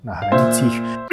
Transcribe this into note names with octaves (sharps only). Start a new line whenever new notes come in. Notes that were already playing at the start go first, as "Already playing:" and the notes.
F5
A#2 C5 E5